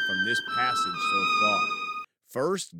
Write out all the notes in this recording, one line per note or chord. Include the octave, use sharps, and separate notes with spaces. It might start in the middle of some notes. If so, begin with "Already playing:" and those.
Already playing: G6
E6
D#6